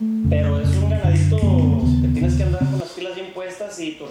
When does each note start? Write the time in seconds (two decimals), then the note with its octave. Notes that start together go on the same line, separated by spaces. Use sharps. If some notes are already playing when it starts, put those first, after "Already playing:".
Already playing: A3
0.24 F2 C#3
0.64 F2 C#3
1.03 F#2 D3
1.42 F#2 A#3
1.45 D3
1.52 B3
1.63 B3
1.72 A#3
1.82 D#2 C#3 B3
2.21 D#2 C#3
2.61 C#3 C4